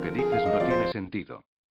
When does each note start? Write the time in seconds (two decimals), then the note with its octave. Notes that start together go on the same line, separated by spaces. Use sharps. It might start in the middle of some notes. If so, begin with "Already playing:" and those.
Already playing: D3 F3 C4 A#4
0.19 G#4
0.32 F5
0.46 D#5
0.60 F3 C4 F4 D5
0.70 C5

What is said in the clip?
que dices no tiene sentido.